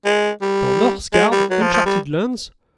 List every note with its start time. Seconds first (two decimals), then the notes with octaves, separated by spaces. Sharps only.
0.05 G#3
0.41 G3
1.13 G#3
1.32 G3
1.50 F#3
1.62 F3
1.74 F3
1.86 G3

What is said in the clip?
Dans Northgard Uncharted Lands,